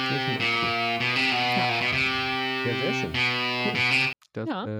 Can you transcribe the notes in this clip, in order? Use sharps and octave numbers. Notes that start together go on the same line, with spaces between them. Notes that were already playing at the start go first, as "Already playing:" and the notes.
Already playing: C3
A#2
B2
C3
B2
A#2
B2
C3
B2
B2
C3